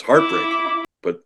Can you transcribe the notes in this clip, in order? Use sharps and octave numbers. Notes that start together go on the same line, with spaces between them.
E4 D6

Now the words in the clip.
heartbreaking but